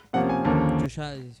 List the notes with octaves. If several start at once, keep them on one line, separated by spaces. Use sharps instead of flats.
C3 F3 A#3 C#4 F#5
G#5
D#2 D3 F3 A#3 C#4 A5